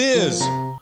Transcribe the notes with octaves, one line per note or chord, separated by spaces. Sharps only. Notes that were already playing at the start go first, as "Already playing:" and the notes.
F3
C3 A#5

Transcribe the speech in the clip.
is